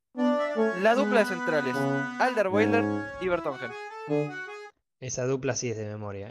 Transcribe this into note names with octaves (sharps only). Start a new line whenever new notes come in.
B3 D4 D5
E5
D5
A3 C#4 C#5
G#3 B3 B4
C#3
G#2 C#4 C#5
E4 E5
F#4 F#5
G#4 G#5
A4 A5
D3 G#4 G#5
F#4 F#5
G#4 G#5